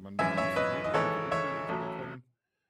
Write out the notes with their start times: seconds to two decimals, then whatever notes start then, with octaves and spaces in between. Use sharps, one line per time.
0.19 G#1 F#2 E3 E5 G#5
0.37 C#5 E5
0.56 B4 D#5
0.84 D#5
0.94 G#1 G#2 E3 A4 C#5
1.31 C#5 E5
1.69 A1 A2 F#3